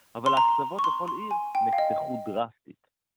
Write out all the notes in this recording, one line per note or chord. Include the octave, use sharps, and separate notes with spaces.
C6
A#5
C#6
C6
C6
G#5
G5
F5
D#5